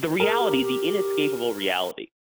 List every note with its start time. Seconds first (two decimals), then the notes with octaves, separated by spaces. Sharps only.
0.19 G#4 A#4
0.41 G4
0.63 G4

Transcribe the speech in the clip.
the reality, the inescapable reality,